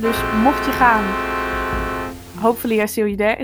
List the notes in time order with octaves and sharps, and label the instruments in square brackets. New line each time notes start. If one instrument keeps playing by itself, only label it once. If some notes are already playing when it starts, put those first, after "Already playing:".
[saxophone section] F3 G#3 A3 C4 F#4